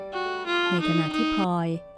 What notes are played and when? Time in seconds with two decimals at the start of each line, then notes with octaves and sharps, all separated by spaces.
0.13 F#4
0.47 F4
0.80 D#4
1.13 D#4